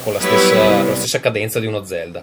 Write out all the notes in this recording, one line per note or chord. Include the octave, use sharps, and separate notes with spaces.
F#3 G3 B3 E4 B4 C#5
C2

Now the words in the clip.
con la, stessa, con la stessa cadenza di uno Zelda.